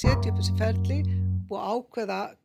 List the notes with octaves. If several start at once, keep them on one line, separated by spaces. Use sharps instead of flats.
F#2 A#3